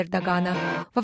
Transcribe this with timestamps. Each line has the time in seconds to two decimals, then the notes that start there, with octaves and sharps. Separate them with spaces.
0.21 F3
0.54 E2 D3 F3 D4 E4 A#4